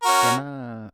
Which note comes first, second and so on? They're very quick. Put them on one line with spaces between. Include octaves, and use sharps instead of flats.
A#4 F#4 C#4